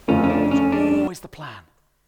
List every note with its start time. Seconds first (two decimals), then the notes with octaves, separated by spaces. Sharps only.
0.08 F2 C#3 F3 A3 C#4
0.24 C#4
0.30 D4
0.51 C#4
0.72 D4